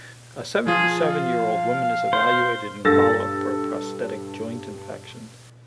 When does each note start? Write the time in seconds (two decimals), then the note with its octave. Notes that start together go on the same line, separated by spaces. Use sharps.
0.67 F3 F4 G#4
0.99 F5
2.13 C5
2.85 G2 A4 E6 A6 A#6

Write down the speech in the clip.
a 77 year old woman is evaluated in follow up for a prosthetic joint infection.